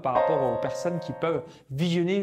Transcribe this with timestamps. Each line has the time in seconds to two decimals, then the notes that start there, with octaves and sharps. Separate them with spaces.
0.15 C5 C#5 D#5 F5 A5 A#5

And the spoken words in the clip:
par rapport aux personnes qui peuvent visionner